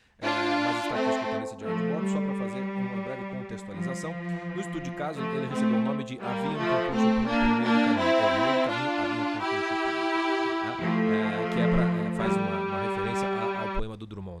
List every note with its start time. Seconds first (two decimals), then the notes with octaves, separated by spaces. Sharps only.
0.23 D4 F4
0.94 A3 C4
1.65 F3 A3
2.00 G3
3.76 F3
5.17 F3 A3
5.52 A3 C4
6.23 G3 A#3
6.58 F3 A3
6.93 A3 C4
7.29 A#3 D4
7.64 A#3 D4
7.99 C4 E4
8.70 D4 F4
9.40 E4 G4
10.82 F3 A3
12.23 G3